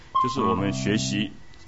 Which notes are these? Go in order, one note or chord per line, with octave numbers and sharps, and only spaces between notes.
C6
A2
C2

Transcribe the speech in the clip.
就是我们学习，